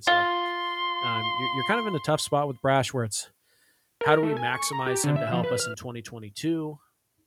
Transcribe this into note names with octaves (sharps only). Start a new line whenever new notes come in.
F4 C6
A#4
A3
G#5
C#6
A#5
G4
D3
E5
F3
B4
F6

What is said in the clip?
So um, you're, you're kind of in a tough spot with Brash where it's how do we maximize him to help us in 2022,